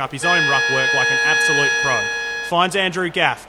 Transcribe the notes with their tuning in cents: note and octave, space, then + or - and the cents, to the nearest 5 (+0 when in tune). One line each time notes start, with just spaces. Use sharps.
A#4 +0 G#5 +15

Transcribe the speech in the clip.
up his own ruck work like an absolute pro. Finds Andrew Gaff.